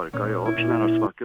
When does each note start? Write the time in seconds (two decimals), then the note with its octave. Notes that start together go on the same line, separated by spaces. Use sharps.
0.13 A#2 C#4
0.23 C#4
0.45 E4
0.57 A#2